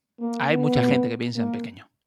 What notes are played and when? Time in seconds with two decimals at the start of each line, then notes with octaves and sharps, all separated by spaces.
0.20 A#3
0.48 B3
1.35 A#3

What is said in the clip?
Hay mucha gente que piensa en pequeño.